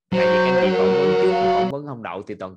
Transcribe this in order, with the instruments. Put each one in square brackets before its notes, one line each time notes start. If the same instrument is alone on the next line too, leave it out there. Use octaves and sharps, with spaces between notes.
[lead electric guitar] F#3 [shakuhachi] C5
[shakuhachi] A#4
F5